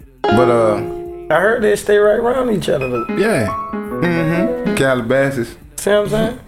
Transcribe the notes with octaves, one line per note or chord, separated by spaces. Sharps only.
F4 G#4
D#7
E6
G#3
E5
C#6
G#3
B2
A#6
C#5
E4
B3
G#3